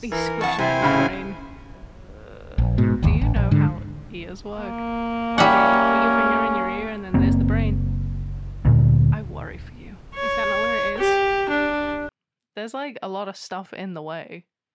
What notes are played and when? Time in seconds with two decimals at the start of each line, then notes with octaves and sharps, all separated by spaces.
0.12 E3 A#4
0.41 F2 F#5 A5 C#6
0.58 C3 E4 C5 G#5
0.82 A1 C#3 B5
2.58 A#1
2.78 G#2 B2
3.03 G1 D#2
3.21 A1
3.36 A#1
3.51 G#2 D3
4.60 A#3
5.38 G3 C#4 E5 F#5
7.14 F#1 A#3 C4
8.65 D2 A#2
10.15 C#5
10.98 G4
11.50 D4